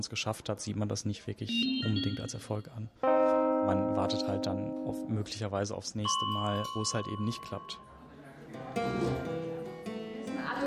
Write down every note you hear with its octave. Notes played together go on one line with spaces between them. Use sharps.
A#3
C4
A#2
C#4
C4 D#4
C6 C#6 F#7
C3
A#3
C3
E3
F#4
A3
C4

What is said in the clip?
es geschafft hat, sieht man das nicht wirklich unbedingt als Erfolg an. Man wartet halt dann auf, möglicherweise aufs nächste Mal, wo es halt eben nicht klappt. Wir wissen alle,